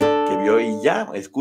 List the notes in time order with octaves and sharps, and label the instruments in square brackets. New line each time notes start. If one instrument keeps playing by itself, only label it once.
[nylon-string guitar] D4 A4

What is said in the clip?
que vio y ya,